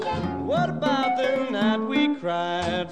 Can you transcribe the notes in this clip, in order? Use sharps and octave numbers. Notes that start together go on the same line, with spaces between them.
F#2
D#2
C4
F#5
C#5
C4
A3
D4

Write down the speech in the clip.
yeah. What about the night we cried?